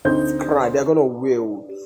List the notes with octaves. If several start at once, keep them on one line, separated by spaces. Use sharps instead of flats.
D2 C4 D#4 G6